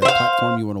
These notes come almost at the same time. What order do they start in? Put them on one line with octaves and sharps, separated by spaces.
C5 E5 F5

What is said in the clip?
of platform you want to